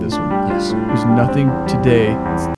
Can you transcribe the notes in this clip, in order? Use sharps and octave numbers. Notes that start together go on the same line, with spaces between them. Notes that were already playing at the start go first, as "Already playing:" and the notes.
Already playing: A2 F4
D4
G3
F4
A2
D4
G3
C4
E2
G3
E3
C4
E2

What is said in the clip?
this one. Yes. There's nothing today that's,